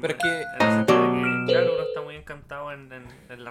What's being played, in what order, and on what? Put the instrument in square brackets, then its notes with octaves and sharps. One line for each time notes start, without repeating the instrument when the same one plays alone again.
[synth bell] F5 F#6
[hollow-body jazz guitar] A2 D#5 A#5 [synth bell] C5 F#6
[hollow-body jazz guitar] B2 F#3 D5 [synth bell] G4
[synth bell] F6 D7 E7
A4 B4 C5